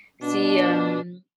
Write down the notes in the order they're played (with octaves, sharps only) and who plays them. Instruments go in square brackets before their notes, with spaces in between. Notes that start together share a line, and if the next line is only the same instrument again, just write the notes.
[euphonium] B2 [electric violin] D4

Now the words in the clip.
c'est euh,